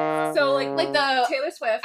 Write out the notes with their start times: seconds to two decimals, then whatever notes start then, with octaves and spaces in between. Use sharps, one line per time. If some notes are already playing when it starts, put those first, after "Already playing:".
Already playing: D#3
0.40 C#3